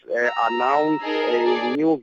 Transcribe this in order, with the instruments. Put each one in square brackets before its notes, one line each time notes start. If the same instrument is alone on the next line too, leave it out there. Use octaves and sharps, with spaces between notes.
[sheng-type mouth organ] A#5 E6
[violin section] D#4 G#4 A#4 [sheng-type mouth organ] G#5 A5
[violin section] G#4 D5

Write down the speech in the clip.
uh, announced a new